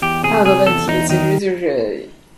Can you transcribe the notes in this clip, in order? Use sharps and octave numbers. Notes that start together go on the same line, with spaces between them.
E2 G4
C3 G#4
C3 G#4
E2 A4
E2 D#4
D#3 D#4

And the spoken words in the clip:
还有一个问题，其实就是，